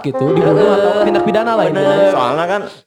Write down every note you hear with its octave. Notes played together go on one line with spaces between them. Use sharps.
C4
G4
G#4
B4
D4
D#4 F4
D#4
D4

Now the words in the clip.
gitu, dibunuh Heeh. atau tindak pidana lah intinya. soalnya kan